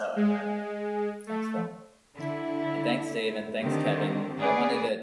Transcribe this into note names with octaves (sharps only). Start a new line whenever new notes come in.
G#3
A3
D3 E4
D3 D#3 C4 G4
C#4 G#4 B4 D5